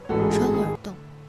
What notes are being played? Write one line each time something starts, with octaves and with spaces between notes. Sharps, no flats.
A1 G#2 E3 F#4 A4
G#4
G#4
G#4
D#3 G#4